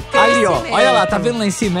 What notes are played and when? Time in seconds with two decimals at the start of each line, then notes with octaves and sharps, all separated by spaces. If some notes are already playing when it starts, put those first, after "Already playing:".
0.14 C#5
0.78 D#5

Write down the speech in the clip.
É ali, ó. Olha lá, tá vendo lá em cima?